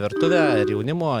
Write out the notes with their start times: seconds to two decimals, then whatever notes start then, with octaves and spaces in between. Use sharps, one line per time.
0.12 G4
0.16 D#4
0.20 F#4